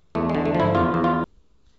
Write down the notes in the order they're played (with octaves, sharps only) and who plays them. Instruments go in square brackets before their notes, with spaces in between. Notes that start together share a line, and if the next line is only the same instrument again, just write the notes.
[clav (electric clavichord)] E2 A3
G#3
D3
A3
F3
E4
E2 F4
E2
F4